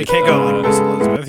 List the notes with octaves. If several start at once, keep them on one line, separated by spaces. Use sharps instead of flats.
B4
C#3 G#3 B3
C#3 G#3 B3 A4
A2 G#3 B3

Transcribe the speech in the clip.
You can't go uh, like Miss Elizabeth.